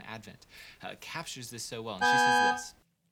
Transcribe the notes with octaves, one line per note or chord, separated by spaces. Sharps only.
B3 G#5 G6